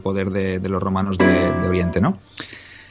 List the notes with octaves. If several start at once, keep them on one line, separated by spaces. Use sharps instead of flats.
F#3 C4 D4 E4 D5 B5